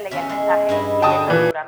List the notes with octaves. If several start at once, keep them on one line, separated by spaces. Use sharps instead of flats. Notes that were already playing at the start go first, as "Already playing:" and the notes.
E2 C#4 E5
G#3
G2 E4 D#5
D3 F#4 G5 A5 D#6
A#2 E3